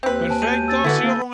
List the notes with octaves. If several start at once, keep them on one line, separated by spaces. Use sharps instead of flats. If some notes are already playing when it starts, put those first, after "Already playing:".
D#2 C4 B4
G#5 A5
B2 G6 D#7
E6 A6
D3 E4 F#4 B4
A#3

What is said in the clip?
Perfecto, sigo con